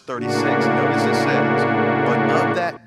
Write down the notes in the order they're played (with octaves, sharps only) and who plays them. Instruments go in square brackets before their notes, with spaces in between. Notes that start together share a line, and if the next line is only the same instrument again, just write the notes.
[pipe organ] A2 C#3 A#3 D4 F#4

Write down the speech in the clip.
36. Notice it says, "But of that